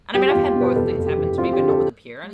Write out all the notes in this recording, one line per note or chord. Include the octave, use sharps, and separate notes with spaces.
G3 G4
F4
E2
G4
B2
B4
F1 A4
F2
G4
E3
C4 F4
G4
D3
A4